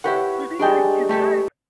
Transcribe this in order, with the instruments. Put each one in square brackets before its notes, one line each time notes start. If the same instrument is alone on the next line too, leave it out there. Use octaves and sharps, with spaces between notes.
[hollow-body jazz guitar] E4 G4 F#5 [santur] B4 C#5
[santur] G3 G#3 A5 [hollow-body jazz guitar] D4 G5
[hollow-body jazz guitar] A3 G4 A4